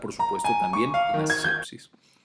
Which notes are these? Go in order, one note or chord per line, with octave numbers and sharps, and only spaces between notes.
A#5
G#5
C#6
F5
D#3
G#6
G6